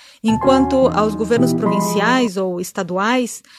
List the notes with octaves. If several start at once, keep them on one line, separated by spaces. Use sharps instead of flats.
D2 B2 A5
D#2 C#4 F#4 G#5 C6
E2 D#4
B2 E3 B3 E4 G4
F3 G#3 G#4 D#5 B5 C6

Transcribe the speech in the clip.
enquanto aos governos provinciais ou estaduais,